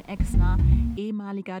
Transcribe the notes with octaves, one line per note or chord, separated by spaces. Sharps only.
A#3
F#1
C2
A#3